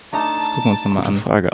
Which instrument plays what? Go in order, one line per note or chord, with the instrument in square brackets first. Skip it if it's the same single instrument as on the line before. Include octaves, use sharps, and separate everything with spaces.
[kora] A3 D4 D#4 [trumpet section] A5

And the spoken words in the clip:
Das gucken wir uns nochmal an. Frage.